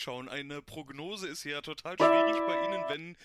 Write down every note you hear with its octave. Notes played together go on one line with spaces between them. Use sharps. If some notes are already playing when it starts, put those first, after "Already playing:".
E4 D5 E5